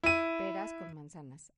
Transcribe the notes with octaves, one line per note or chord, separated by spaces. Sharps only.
E4 D#7